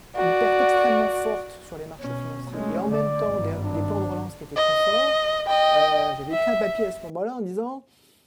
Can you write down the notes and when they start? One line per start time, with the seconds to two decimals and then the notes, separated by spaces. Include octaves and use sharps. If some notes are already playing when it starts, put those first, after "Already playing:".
0.16 F#4 D5
2.00 B2 C#4
2.51 G#3 A3 C#4
2.90 D3 D5
3.28 G#1 G2
3.64 D4
4.56 D#5
5.47 D#5 G5
6.31 E5